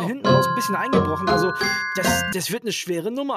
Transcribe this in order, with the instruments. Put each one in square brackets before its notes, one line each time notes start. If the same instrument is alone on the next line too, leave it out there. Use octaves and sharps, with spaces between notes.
[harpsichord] G2 C3 F3 [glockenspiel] C6 F6 G#6
[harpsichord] F#2 D#3 F#3 [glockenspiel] D6
[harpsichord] F4 G#4 C6 [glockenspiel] F#6
[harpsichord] G4 [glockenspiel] G#6 C7
[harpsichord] F2 F4 A#5 [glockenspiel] G6 B6 F7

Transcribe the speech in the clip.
sind hinten raus ein bisschen eingebrochen. Also das, das wird eine schwere Nummer.